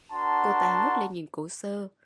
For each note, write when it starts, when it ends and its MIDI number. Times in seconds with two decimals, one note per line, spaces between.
0.13 1.08 62
0.13 1.08 66
0.13 1.08 70
0.13 1.08 78
0.13 1.08 81
0.13 1.08 84